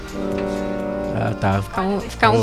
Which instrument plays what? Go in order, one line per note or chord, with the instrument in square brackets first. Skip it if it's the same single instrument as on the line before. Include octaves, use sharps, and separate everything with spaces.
[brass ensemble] G2 A#2 D3 F#3 G3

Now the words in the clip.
Ah, tá. Fica um, um Oh.